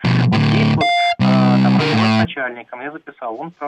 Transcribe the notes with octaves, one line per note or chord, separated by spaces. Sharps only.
B2 F3
D2 A2
F5
C3 G3
D3 A#4
A2